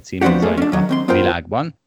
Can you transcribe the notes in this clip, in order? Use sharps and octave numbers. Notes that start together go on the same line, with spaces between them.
F3 B3 C4 D4 F#4 G4
A3 A#3 G#4 A4
C#4 D4
D#3 F#3
D#2 C4 C6
B3 F4 A#4 C5 G5